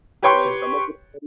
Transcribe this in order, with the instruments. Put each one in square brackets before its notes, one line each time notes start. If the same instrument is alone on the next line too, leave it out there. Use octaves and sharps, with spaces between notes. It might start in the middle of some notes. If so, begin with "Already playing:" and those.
[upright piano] G4 B4 C#5 G5 C6 C#6